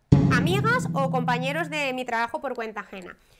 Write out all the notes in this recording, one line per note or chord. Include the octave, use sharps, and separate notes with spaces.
C3 E3 F#3 B3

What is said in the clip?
amigas o compañeros de mi trabajo por cuenta ajena.